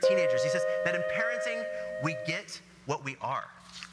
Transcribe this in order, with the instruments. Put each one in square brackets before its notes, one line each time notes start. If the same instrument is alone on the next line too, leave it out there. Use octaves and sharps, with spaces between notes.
[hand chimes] C5 [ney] D#5